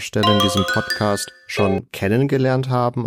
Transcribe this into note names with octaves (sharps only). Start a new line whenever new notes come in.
C5 F5 C6
D6
D#6
F#6
G6
A6
G#4 C#5 E5 G5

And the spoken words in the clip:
Stelle in diesem Podcast schon kennengelernt haben.